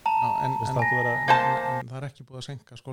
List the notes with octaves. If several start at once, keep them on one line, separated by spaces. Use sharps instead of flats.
A5 A#5
G#5 A#6
A#3 C5 A5